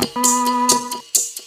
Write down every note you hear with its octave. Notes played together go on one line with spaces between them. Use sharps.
B3